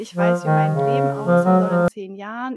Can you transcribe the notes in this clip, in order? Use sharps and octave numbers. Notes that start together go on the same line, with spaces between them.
F3
D#3
C#3
F3
F#3
F3